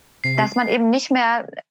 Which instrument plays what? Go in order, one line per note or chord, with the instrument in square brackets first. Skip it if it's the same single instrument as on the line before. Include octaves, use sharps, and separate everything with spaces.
[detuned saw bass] C3 [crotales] C7